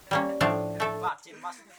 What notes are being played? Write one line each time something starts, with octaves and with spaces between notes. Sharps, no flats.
G3 A#3 C#4
A2 F3 A3 D4 D5 F5
A3 A4